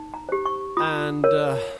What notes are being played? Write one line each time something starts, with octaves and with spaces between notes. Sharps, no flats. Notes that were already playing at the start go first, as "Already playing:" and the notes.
Already playing: D#4
A#5
G4 C5
C#6
F4 D#6
A#4 C#5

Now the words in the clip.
And uh,